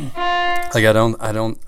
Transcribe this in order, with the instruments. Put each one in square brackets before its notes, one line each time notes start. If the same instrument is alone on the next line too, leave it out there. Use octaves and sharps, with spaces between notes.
[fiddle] F4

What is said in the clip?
Like I don't, I don't,